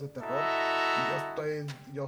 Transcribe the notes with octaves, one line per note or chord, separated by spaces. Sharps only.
E4 F#4 A4 D#5 E5 A#5